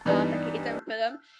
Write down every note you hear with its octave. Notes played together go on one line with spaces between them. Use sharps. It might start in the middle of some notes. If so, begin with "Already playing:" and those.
G2 E3 G3 B3 D#4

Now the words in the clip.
a taky i ten film,